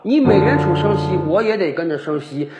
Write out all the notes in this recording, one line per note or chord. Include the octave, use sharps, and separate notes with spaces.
F#2 D3 F3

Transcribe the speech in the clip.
你美联储升息，我也得跟着升息。